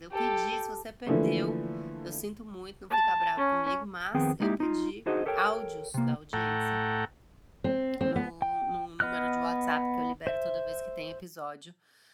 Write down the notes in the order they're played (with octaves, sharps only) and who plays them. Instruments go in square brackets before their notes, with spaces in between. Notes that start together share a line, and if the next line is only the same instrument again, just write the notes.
[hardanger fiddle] G4 A4
[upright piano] D3 E3 F3 A3 A#3
[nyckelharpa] A5
C#4
[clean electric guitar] F2 D#3 B3 C4 G#4 G5
G#3 A#3 B3 D#4 E4 G4
D#4 F4
D4 D#4 F#4 G#4 C5 D#5
G4 A4 A#4 C#5 G5
C3 A#3
[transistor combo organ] A2 A4 F#5 G5 A#5
[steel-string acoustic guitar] C4
C4
B3
[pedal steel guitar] G5
B3 D#5 F6 F#6
C5 E5